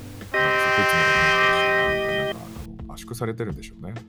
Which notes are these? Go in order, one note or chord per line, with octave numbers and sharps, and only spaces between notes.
C4 G4 D#5